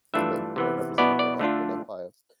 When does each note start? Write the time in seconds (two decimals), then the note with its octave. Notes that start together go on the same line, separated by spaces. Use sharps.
0.14 G2 E3 A3 D4 F4 E5
0.56 C3 E3 B3
0.98 B2 B3 E4 D5
1.19 D5
1.39 D3 A3 D4 F4